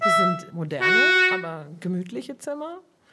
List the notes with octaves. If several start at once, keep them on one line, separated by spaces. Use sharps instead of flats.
E5
F#4